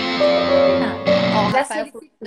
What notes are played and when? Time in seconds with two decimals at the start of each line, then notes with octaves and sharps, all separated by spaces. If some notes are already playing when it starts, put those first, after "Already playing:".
Already playing: C4 F4 A4 C5
0.20 D5
0.37 D5
0.48 C#5
1.07 B2 F#3 A#3 C#4 D5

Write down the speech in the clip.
imagina combinado. Ó, já, Rafael solicitou.